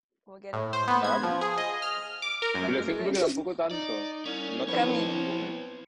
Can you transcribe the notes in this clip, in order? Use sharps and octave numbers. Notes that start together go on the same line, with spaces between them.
A2
C5
B3
G#6
F3
G#4
D#5
F6
D6
A#4
F#2
D#4 D5
C2 C#4
F3 B3 C4 E4 B4 C#5